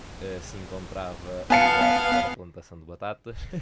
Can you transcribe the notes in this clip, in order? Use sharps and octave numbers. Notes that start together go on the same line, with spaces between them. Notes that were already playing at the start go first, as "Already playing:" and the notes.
B3 F5 G#5 A5 C#7